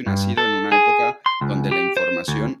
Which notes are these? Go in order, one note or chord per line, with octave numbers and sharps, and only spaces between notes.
G2
A4
G#4
C6
C#2
G4
C5
D2